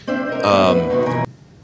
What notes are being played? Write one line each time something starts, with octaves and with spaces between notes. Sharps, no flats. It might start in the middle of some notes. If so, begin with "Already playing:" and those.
C4 D4 C5 E5
A#4 D#5
A2 B3 E5 F#5
B4
F#2 B2 D#3 F#4
B2 E3 A#4 G#5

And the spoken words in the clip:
Um,